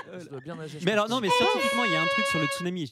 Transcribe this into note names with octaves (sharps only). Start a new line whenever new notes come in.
B4
C#5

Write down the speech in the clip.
Ça doit bien nager. Mais alors non, mais scientifiquement, il y a un truc sur le tsunami et je